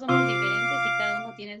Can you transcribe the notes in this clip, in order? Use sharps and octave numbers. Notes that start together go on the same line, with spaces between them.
C3 C4 F4 F5 D6